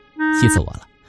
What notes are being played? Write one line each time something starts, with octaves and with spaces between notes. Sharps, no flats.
D#4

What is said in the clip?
气死我了！